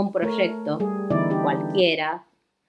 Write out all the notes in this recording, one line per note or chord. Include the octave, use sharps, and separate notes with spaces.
A3 A#4 C#5
G3 G#4
D3 E3 B3 D#4 E4 D5
D4 D#4 G4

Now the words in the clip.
un proyecto, cualquiera,